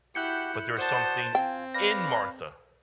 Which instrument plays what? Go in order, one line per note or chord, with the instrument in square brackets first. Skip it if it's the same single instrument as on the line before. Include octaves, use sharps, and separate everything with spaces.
[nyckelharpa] E4 [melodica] F#4 G4 [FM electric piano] F#6 G6 C#7
[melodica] F#4 D5 D#6 [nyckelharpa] C5 A5
[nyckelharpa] C4 [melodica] F4 G#5 [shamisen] G5
[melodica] B4 D5 F5 [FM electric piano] A#6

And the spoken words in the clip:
but there was something in Martha